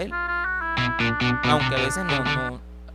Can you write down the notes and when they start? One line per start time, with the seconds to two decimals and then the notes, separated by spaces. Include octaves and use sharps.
0.11 F4
0.28 F4
0.45 F#4
0.61 E4
0.78 B2 E4
1.00 A#2 D4
1.21 B2 D4
1.45 B2
1.61 C3
1.78 B2
2.10 C#3
2.27 D3